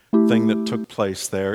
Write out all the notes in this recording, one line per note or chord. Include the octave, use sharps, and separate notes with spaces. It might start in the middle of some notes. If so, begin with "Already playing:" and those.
A3 E4 G4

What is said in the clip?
thing that took place there.